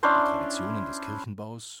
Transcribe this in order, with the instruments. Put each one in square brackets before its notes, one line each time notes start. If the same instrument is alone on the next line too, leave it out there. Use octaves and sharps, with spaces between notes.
[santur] C#4 D4 E4 C5